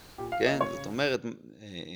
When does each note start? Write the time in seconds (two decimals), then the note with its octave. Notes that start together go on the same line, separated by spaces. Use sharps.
0.18 A#2 G4
0.32 F5
0.46 F3 D#5
0.51 A#3
0.61 C#5
0.75 C#3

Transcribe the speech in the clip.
כן? זאת אומרת,